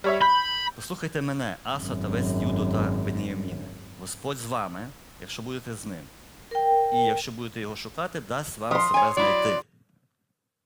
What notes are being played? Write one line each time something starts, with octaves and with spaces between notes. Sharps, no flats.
G3 C#5 E5
B5 G6
G#1 F#2
A#4 G5
F3 C6 D#6
C#5 G#5
F#3 E4 D5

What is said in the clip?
Послухайте мене, Асо та весь Юдо та Веніаміне. Господь з вами, якщо будете з ним. І якщо будете його шукати, дасть вам себе знайти.